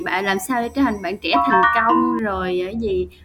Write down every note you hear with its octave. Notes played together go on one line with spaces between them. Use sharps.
F5 B5 C#6 E6
F5 A#5 C#6 G6 A6
D6 F#6 A#6
E4 B5 C6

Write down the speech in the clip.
Bạn làm sao để trở thành bạn trẻ thành công? Rồi gì?